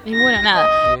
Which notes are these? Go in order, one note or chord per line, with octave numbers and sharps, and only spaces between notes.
A#6
D#5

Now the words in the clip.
Y bueno, nada. Eh.